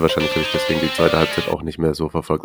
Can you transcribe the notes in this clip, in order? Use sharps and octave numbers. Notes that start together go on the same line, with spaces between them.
C5
D4
D4
D#4
D4 C5
C#4
C4
B3 D5
A#3
A3
G#3